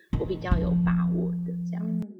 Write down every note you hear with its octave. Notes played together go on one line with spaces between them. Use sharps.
D#3
F3